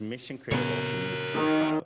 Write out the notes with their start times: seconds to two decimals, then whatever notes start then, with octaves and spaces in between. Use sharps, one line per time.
0.51 A#2 C#3 B3 A#4 C#5
1.34 D#3